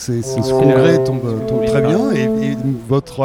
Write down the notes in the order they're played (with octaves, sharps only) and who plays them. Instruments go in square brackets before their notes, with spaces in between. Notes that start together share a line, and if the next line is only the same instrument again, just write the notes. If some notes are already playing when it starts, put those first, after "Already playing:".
[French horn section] C3
A3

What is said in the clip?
c'est, ce congrès tombe, très bien, et, votre